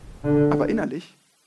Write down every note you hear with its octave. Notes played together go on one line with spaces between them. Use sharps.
D3